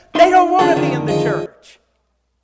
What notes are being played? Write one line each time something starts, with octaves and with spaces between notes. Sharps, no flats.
D#4 E5 C6
C#3 F3 D4 F4 A4
F2 D3 D#3
F3 G#3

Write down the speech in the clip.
They don't want to be in the church.